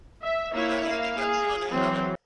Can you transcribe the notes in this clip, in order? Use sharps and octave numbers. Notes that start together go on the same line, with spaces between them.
E5
A#3 E4 C#5
A#3 F5
G#4
E3 F#3 C4